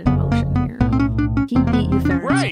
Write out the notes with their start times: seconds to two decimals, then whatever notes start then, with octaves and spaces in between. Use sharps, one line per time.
0.06 F#1 F2 C#3 B3
0.32 A#3
0.56 B3
0.80 B1 A2 B3
0.93 C4
1.00 C#4
1.18 D4
1.37 C#4
1.55 E1 E2 C3 C4
1.67 A#3
1.73 B3
1.92 C4
2.05 D4
2.11 C#4
2.30 C3 C#4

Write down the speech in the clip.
in motion here. He beat you fair Right. and